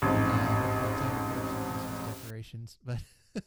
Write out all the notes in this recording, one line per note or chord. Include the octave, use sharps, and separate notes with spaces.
A1 F2 G#2